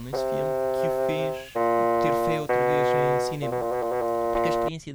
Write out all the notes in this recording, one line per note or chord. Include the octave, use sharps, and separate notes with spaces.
B2
C3
A#2
B2
A#2
B2
A#2
B2
A#2
B2
A#2
A#2